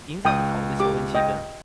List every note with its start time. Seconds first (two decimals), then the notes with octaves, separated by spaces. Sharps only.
0.25 C#2 G5 D#6
0.80 G4 D6
1.15 D#5 G5